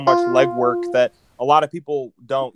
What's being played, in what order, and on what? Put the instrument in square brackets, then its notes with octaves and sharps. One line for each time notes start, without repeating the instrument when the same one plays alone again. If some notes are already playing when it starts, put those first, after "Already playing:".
[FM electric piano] F4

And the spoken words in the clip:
much legwork that a lot of people don't.